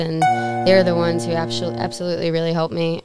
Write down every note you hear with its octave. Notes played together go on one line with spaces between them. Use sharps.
A#2 F#5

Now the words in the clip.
and they're the ones who absolutely really helped me.